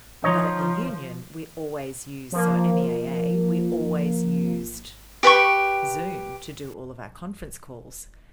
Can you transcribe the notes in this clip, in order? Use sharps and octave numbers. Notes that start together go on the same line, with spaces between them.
F3 D#4 C#5 D#5
F3 A#3
G4 B4 G5 C#6